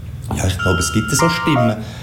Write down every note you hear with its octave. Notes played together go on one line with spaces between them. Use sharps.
E6 F6 F7
A#5 C6 D6
D#5 F5 C#6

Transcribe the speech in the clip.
ja, ich glaube, es gibt so Stimmen.